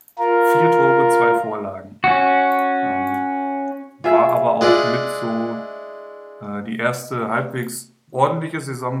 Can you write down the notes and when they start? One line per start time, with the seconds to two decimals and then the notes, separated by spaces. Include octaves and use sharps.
0.18 F4 A#4
2.04 C#4 F#4
4.04 F4 G#4 E5
4.61 G#3 D4 E4 F4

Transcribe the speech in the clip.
Vier Tore, zwei Vorlagen. Ähm, war aber auch mit so äh, die erste halbwegs ordentliche Saison.